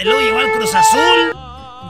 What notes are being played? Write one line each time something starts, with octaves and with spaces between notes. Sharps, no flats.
A4
A5
A#4